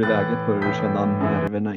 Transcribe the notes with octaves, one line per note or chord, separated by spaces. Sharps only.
A2 E3 F#6 A6
A2 E3 G6 B6
F#2 E3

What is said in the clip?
är läget? Börjar du känna nerverna